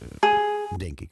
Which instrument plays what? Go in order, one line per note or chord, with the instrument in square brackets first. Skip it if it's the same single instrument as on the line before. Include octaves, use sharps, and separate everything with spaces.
[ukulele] G#4